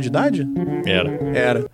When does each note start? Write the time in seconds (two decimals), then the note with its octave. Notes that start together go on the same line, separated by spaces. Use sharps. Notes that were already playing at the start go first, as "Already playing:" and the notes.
Already playing: C#3
0.12 C#4
0.40 C#4
0.56 F3 F#4
0.67 D3 F4
0.85 F3
0.93 G#4
1.03 D3
1.13 B4
1.21 C#3 A4
1.39 B2
1.48 G#4